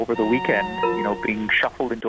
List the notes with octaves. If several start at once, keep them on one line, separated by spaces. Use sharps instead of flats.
F#3 A#5
F4 A#4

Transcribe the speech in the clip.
over the weekend, you know, being shuffled into